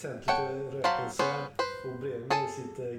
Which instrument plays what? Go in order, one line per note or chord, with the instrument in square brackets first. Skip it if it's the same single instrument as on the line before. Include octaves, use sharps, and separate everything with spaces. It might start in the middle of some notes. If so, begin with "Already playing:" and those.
[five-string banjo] A4 C#5 F#5 G5
F#3 C5 F5 A5 B5
B3 C#4 B4 C5
B4 C5
G#4 A4 G#5 A5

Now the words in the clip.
tänt lite rökelser. Och bredvid mig sitter